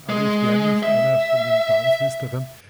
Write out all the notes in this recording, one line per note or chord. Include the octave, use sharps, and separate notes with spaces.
G#3
E5